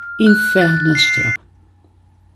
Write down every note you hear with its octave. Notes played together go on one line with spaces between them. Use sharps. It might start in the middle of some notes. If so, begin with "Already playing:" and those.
Already playing: F6
F#6
A6
C7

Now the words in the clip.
inferno astral?